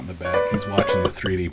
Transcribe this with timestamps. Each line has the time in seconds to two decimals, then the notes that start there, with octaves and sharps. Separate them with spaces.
0.25 C#5
0.34 B4 D5
0.80 C#5
0.89 B4